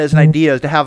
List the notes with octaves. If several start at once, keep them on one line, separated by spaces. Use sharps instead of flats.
D#3